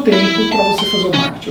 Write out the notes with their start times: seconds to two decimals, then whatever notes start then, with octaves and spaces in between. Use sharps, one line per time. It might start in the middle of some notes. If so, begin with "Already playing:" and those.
0.12 E4
0.52 A5
0.79 C6
1.14 C#4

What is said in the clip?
tempo para você fazer o marketing.